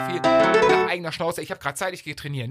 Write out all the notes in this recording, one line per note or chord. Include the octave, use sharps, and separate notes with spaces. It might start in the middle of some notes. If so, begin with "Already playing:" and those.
Already playing: C3
C4 E4
F#3 A3
A4
B4
F#4 A4